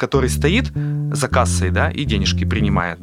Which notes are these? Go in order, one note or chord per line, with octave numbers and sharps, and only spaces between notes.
D2
D3
F2
D2
F2
D2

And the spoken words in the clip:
который стоит за кассой, да, и денежки принимает,